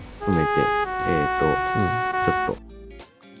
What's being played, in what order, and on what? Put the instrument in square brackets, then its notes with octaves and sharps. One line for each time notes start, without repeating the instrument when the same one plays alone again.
[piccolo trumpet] G#4
F#4
F#4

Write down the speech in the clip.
含めて、えっ、と、うん。ちょっと